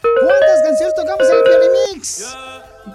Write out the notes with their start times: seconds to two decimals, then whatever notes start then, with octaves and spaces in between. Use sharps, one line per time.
0.04 A#4
0.16 C5
0.30 C#5
0.42 D#5
1.20 C5
1.32 A#4
1.46 C5